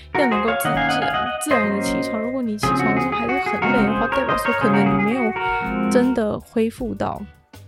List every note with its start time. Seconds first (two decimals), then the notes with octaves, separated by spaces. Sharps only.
0.15 F#4 A#4
0.31 G#4 C5
0.48 C#5 F5
0.64 D#3 A#3 C#4 D#5 F#5
0.77 F5 G#5
0.89 D#5 F#5
1.02 F5 G#5
1.14 D#5 F#5
1.26 D#5 F#5
1.51 C5 D#5
1.63 F#3 A#3 C#4
2.63 C#3 F3 C4 G#4
2.79 F#4
2.97 G#4
3.12 G#4
3.29 F#4
3.46 G#4
3.62 C#3 G#3 C4 F#4 A#4
3.87 G#4 C5
4.12 A#4 C#5
4.29 C5 D#5
4.45 A#4 C#5
4.61 C#3 F#3 A#3 G#4 C5
4.73 F#4 A#4
4.86 G#4
4.99 G#4
5.11 F#4
5.36 F#4 A#4
5.61 F3 G#3 C4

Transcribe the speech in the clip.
要能够自自然自然的起床。如果你起床的时候还是很累的话，代表说可能你没有真的恢复到，